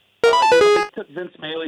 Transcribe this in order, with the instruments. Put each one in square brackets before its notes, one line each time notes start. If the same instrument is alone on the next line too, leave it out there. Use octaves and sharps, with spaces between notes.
[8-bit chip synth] A#4
B5
A5
B4
G#4